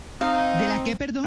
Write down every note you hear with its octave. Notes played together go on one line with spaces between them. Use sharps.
C4 D#4 F5